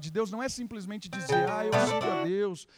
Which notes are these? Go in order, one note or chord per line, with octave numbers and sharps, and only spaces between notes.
C4
C#3 G5
F#3
G3 A3 B3 B4
A4 B4 D5
D4 E4 F#4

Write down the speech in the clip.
de Deus não é simplesmente dizer, ah, eu sigo a Deus,